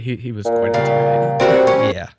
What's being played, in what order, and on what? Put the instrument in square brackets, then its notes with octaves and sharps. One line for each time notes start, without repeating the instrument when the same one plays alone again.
[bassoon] A#2
[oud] C#3 G3 F5
[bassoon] G3 [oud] C4 F#4 A#4
[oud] C#4